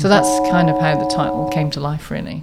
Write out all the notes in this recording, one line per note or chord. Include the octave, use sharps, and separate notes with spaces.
D#4 C#5 F#5 A5 B5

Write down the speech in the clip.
So that's kind of how the title came to life, really.